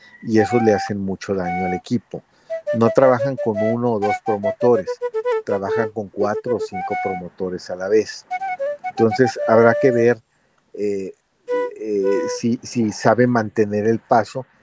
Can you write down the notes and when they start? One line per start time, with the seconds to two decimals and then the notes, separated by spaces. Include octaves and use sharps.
0.38 G5
0.49 F#5
0.60 G5
1.44 F#5
2.50 E5
2.67 D5
2.85 E5
3.02 D5
3.19 C#5
3.38 D5
3.55 E5
4.02 G5
4.08 F#5
4.26 G5
4.43 E5
4.61 D5
4.74 C#5
4.87 B4
5.01 B4
5.14 A4
5.24 B4
5.32 A4
5.49 B4
5.67 A4
6.20 F#4
6.33 A4
6.46 B4
6.59 A4
6.73 F#5
6.81 G5
6.90 F#5
8.31 F#5
8.40 G5
8.48 F#5
8.59 C#5
8.66 D5
8.84 F#5
8.97 G5
9.10 F#5
9.24 G5
9.38 D5
11.48 B4
12.02 B4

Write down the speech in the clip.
y eso le hacen mucho daño al equipo. No trabajan con uno o dos promotores, trabajan con cuatro o cinco promotores a la vez. Entonces habrá que ver eh, eh, si, si sabe mantener el paso.